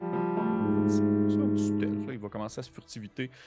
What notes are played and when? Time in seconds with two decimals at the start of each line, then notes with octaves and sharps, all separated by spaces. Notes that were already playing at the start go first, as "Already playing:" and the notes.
Already playing: F3 G3
0.13 F3 G3
0.36 G3 A3
0.60 G#2